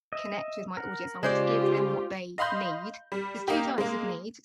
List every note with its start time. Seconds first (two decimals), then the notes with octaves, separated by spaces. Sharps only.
0.13 D#5 E5
0.77 A#4 F#5
1.23 C#3 G#3 F4 G4 C5 D5
2.38 D#5 F5 B5 C6 G6
3.12 G3
3.48 A#3 D#4 G4
3.78 G#3 A#3